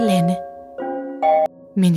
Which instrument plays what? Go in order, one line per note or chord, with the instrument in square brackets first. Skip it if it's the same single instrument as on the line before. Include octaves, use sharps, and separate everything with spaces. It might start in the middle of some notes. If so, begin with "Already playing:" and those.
Already playing: [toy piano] G4 C#5 F5
C#4 F4 C5
D#5 G5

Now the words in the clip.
lande. Men